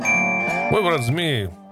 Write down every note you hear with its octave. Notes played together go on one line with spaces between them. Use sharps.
A#3 D7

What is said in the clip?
Мой брат Змей